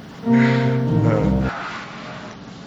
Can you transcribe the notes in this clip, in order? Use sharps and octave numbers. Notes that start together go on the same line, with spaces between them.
C3 A#3
A1 D#3
C2